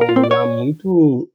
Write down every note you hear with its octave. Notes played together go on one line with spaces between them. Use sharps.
A#4
F4
C4
D5
C#5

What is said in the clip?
um lugar muito